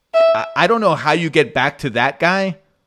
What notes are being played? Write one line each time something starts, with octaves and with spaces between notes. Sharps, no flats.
E5